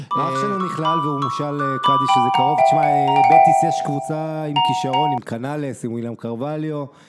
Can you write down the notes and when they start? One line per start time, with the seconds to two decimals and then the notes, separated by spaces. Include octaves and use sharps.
0.11 B5 D6
0.35 D6 F#6
0.60 C#6 E6
0.85 B5 D6
1.22 C#6 E6
1.59 D6 F#6
1.84 B5 D6
2.08 G5 B5
2.34 F#5 A#5
2.58 E5 G5
2.83 F#5
3.08 A#5
3.16 G5
3.24 F#5
3.32 E5 G5
4.56 F#5 A#5
4.93 F#5 A#5